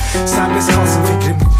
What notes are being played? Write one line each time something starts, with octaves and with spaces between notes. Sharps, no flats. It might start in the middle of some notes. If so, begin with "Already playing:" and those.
F#3
F2
F2
F#3
E3
G3